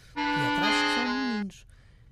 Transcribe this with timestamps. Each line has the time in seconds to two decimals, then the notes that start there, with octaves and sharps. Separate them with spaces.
0.17 E3 D4 B4
0.63 C4 G#4 D#5
1.04 G#3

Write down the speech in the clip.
e há traços que são de meninos.